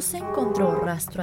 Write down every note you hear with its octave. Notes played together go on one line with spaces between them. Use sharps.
G#3 F#4 G4
E3 B3
G#4 A#4 C5 G5
E3